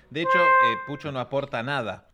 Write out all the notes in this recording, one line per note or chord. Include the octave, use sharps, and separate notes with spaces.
C5